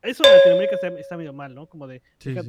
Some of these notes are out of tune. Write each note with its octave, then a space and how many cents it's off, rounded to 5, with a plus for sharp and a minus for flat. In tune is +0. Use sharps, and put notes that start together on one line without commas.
C#5 -15